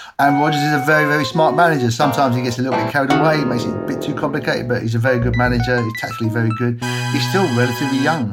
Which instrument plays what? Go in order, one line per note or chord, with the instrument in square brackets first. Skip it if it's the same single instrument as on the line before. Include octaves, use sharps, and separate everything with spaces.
[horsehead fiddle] F#5
C5
F#4
[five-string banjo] G#3 A#3 C4
E3 G3 A3 C4 E4
[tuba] F1 [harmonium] D2 [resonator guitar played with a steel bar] D#3 [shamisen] F#4
[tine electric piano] C#5
B1
B6
A1
F#5
C6
B6
E6
D#4
E6
[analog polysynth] B2 G#5 B5 G6 D#7